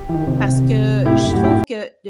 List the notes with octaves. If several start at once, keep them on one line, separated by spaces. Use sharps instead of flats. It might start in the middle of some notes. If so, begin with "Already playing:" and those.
Already playing: G4
E3
D#3
C3
A2 E4 G4
F#2
A2 F#4
E4 G4